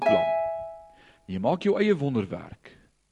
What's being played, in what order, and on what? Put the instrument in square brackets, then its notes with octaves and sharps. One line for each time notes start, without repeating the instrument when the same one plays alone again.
[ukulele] E5 G#5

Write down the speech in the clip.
plan. Jy maak jou eie wonderwerk.